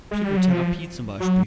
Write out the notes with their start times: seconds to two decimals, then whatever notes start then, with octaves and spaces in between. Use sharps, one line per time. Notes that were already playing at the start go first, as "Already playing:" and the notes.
0.11 G#3
0.24 G3
0.37 F#3
0.50 F3
1.20 F#3